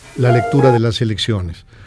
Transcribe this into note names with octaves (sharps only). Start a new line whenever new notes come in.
G#4
F5
A#4
G#5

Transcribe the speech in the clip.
la lectura de las elecciones.